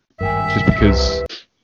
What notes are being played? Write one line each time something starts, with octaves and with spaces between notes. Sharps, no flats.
G#1 G2 A#4 E5 G5 G#5
C2 G4 B4